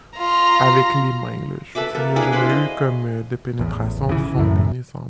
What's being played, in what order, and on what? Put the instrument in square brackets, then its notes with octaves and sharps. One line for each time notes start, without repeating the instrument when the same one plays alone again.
[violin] F4 A#5
[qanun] A4 B4 E5 D6
A#3 A4
D4 E4 G#4 B4
C5 F5 B5 C6
D#5
[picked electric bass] A1 E2
C#3 E3
C#2 F#2 A2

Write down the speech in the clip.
avec les mains. Là. Je veux dire, il n'y a jamais eu comme euh, de pénétration son pénis en